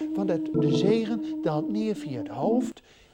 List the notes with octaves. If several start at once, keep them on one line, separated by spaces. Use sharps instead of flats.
D#4
D3 E3 B3 D#4 E4 A4
D#4
D4
A3 A#3 C4 E4